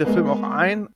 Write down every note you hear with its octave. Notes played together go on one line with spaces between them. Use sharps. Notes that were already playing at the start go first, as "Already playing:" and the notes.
G#3 A#3 B3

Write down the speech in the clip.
der Film auch ein,